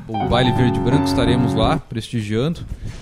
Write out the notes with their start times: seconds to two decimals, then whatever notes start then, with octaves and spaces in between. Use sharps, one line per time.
0.14 G5
0.20 F#2 C#3 F#3 F#5
0.33 G5
0.44 A5
0.56 F#2 C#3 F#3
0.91 F#2 C#3 F#3 A5
1.26 F#2 C#3 F#3